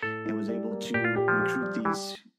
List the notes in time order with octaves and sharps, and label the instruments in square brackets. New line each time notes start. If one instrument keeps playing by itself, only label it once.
[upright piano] A2 [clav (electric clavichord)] A4
[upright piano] E4
G3
A#3
[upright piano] A#2 [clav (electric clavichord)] G4
[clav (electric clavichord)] F4
[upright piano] G4
[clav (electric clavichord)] F3
[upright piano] G4
G3
[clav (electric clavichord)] E3 [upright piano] G4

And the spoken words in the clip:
and was able to recruit these